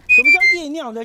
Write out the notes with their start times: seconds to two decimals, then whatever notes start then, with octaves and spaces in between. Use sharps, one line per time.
0.10 D#7
0.25 D7
0.41 C7